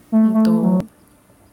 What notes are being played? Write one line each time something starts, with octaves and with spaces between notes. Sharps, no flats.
A3
A3
F#3